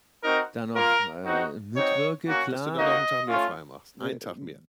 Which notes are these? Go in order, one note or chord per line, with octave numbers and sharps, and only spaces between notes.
C4 D#4 F#4 A#4
A#3 F4 A#4
C4 D#4 F#4
C4 D#4 F#4 C#5
A#3 C#4 F#4
A#3 D#4 F#4 D#5
A3 C#4 F4